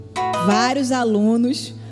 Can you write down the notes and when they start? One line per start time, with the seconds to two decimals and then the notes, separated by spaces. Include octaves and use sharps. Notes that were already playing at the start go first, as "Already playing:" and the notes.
0.16 F#4 B5
0.33 B4 D#5
0.51 F#4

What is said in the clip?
Vários alunos